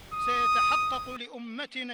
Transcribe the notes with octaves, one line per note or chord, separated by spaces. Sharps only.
D#6